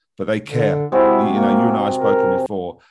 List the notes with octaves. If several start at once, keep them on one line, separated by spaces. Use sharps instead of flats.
D3
C3 G#3 E4 F#4
A#3
A#4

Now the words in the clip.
but they care. You, know, you and I have spoken before.